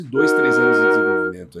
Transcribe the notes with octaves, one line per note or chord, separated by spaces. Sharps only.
D#4 F#4 A#4 F6